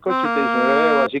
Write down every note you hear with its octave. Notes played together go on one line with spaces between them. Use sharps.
C4
A#3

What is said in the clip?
coche y te dicen, bebé, así